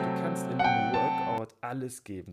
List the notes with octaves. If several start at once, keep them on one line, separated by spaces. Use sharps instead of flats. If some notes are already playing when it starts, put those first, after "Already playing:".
Already playing: C3 F#3 A3 C4 G5
F#5
G5
A5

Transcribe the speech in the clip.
Du kannst in einem Workout alles geben.